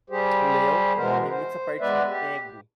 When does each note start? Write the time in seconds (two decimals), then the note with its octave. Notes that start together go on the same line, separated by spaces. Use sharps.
0.10 G3 G4 G#4 C5
0.96 B2 E3 G#3 B3 A#4 C5
1.30 C5
1.80 G#3 B3 B4 D5 E5
2.08 G4